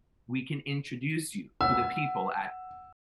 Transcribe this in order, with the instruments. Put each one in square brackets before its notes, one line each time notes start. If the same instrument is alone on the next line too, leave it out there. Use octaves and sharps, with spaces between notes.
[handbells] F#5 [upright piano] E6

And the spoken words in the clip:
we can introduce you to the people at